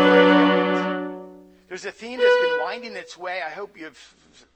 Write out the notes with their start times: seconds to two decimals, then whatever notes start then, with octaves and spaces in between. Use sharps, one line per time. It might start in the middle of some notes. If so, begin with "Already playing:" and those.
Already playing: F#3 D4 B4
2.19 B4